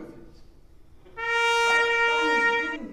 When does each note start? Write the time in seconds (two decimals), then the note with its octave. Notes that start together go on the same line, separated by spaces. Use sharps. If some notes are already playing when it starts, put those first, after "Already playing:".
1.19 A#4
1.79 A#4